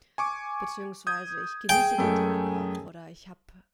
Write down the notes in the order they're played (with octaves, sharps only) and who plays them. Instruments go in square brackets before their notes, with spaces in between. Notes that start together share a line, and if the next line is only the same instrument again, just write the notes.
[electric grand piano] G#5 C#6 D6
D#6 G6 G#6
[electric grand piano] G#4 G#5 [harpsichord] G5
[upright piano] F#2 G#3 A3